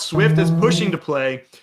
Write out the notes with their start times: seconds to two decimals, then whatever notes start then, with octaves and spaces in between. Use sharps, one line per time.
0.15 D#3
0.38 E3
0.59 F3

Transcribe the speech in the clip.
Swift is pushing to play.